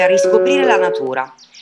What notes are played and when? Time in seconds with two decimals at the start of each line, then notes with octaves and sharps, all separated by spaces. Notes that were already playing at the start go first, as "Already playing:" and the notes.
Already playing: C#5
0.24 F#4
0.63 A4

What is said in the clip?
a riscoprire la natura.